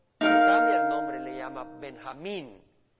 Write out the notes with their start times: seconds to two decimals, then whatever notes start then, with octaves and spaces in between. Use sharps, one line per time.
0.21 D#4 A#4 F5